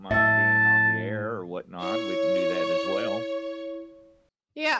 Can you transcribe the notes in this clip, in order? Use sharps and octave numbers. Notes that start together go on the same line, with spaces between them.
A2 E5 A5 E6
E4 C#5